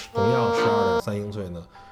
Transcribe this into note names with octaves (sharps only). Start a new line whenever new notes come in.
A#3
D3 F3 A#3